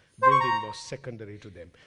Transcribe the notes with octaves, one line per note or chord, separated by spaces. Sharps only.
C5
C#6
A#5